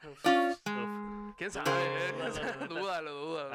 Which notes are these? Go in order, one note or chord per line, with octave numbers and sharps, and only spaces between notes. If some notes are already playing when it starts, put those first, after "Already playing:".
C#4 F4 D5
G#3
C#3 G#4 A#4 C5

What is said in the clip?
Uf. ¿Quién Dúdalo, sabe? eh? dúdalo, dúdalo, dúdalo.